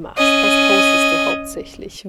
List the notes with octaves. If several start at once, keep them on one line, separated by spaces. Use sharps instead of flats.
C#4 D#5